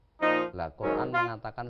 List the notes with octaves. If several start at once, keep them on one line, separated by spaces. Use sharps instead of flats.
A#2 F3 D#4
G#2 D#3 F#3 C#4
F4